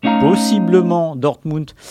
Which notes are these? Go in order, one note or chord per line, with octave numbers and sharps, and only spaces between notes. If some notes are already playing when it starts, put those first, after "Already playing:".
A3 C#4 D#4 F#4 F5 A#5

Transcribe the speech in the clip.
possiblement Dortmund